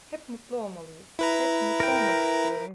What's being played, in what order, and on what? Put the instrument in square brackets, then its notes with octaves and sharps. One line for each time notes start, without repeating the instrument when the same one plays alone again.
[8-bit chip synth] E4 B4 A#5
[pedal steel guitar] A#4 G5